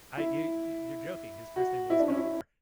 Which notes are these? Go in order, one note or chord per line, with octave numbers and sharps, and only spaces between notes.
E4
F#4
E4
D4
C#4
E4